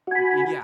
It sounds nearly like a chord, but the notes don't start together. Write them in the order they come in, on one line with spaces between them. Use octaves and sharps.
F#4 G#5 B5